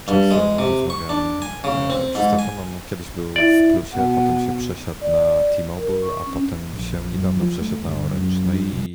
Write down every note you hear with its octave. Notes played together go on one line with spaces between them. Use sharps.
G2
G#3
C3
C#6
D4
G#5
C#3
C4
G#2
G#5
E4 D5
B2 F#5
D5
A#4
C#6
C#4
A#1
F#2
F3
A3
G1
F#2
G2
C2